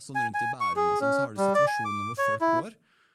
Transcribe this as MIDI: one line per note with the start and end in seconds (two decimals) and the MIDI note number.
0.15 0.27 80
0.34 0.52 80
0.60 0.72 85
0.76 0.99 68
1.01 1.24 61
1.38 1.53 55
1.55 1.66 74
1.67 1.84 80
1.85 2.12 86
2.18 2.35 73
2.41 2.59 64